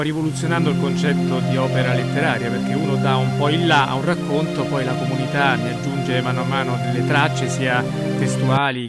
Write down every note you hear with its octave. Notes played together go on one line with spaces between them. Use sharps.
C3 F3 F5
D#5
D5
C3 G3 F5
D3 F3 D#5
F5
F5
C3 F3
F5
D#5
C3 D#3 G3 D5
C5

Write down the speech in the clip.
rivoluzionando il concetto di opera letteraria, perché uno dà un po' il là a un racconto, poi la comunità ne aggiunge mano a mano delle tracce, sia testuali